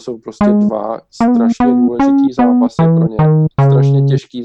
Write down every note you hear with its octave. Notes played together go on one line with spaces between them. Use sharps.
G#3
A#3
B3
A#3
B3
C#4
B3
E3
D#3
C#3